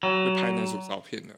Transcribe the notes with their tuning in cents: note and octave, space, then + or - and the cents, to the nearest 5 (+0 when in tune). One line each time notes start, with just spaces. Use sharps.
F#3 +25